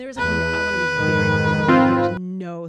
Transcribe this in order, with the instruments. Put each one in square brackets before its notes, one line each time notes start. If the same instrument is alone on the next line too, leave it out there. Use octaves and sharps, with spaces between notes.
[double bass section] E2 [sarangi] B4
[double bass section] F2 G#2 D#3
[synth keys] C4 F4